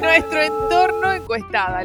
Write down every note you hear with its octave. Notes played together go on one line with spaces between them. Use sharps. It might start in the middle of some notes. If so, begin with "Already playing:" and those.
A4 G#5 E6